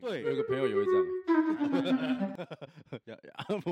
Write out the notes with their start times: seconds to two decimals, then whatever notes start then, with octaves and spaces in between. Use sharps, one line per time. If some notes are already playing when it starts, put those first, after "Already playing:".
0.24 A#4
0.36 A4
0.49 G4
0.61 G4
0.73 G4
0.85 F#4
1.28 E4
1.34 D#4
1.45 D#4
1.58 D4
1.70 C#4
1.89 C4
2.07 C4
2.19 G3